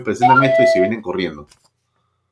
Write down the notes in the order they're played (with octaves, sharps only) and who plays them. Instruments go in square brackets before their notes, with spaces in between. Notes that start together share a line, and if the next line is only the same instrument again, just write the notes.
[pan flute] F#5
A#5
F6
E5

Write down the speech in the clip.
presentan esto y se vienen corriendo.